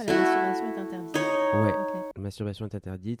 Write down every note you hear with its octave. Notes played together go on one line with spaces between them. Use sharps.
A3 E4 F#4
D#4 C#5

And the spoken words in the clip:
Ah, la masturbation est interdite. Ouais, la masturbation est interdite.